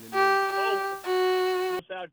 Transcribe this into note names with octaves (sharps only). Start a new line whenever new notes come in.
G4
G4
F#4